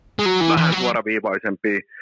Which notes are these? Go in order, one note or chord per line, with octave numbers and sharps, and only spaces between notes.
G#3
F#3
E3
E3
F#3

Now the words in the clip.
vähän suoraviivaisempia,